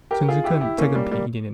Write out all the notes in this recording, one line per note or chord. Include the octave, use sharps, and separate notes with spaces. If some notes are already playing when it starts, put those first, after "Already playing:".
G4 A#4
F4 G#4
E4 G4
E4 G4
A#3 C#4
G3 A#3
G3 A#3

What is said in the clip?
甚至更再更便宜一点点。